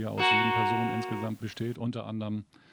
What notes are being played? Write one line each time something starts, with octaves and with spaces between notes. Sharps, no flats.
A#3 F#4